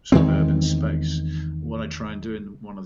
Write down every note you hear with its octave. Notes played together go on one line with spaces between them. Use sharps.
E2 D#3 G#3 C4